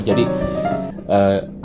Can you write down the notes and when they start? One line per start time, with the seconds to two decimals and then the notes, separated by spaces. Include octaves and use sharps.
0.11 C3 D#3 F#3 D5
0.26 C#5
0.41 D5
0.55 D#5
0.65 F5
0.71 C#3 F#3 E5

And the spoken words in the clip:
jadi uh,